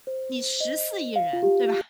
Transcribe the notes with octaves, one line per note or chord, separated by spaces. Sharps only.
C5
D#5
F5
F4
G4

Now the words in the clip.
你十四亿人，对吧？